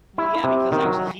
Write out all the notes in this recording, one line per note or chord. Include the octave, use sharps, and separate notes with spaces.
E4
C3
D#3
F#3